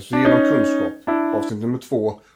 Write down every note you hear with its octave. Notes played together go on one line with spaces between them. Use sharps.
D4
C#4 D#4
D4 E4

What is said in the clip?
Så genom kunskap, avsnitt nummer två